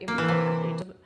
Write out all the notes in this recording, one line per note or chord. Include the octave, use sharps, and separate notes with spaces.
A#3
E3
C3